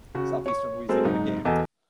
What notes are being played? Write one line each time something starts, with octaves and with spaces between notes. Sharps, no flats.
C#3 F#4
C#5 C#6
F#3 G#3 C4 A4 A#4 C5
F#1 G#2 D#4
E2 B2 A4 D#5 G#5